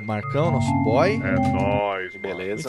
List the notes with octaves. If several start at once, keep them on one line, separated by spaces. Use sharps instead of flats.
A2 C#3 D#6
G2 C#3 A#3 E5 G5 A#5
C4 C#4 F5 G#5 A5
C#6
F2 C3 G#3 B3 C4 C#5
G5